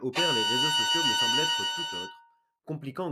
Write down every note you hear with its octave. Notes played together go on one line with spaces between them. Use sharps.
A#5 F#6